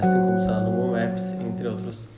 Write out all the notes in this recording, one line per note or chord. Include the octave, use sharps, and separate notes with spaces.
F#3 C5 F#5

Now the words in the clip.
Assim como, sei lá, no Google Maps, entre outros.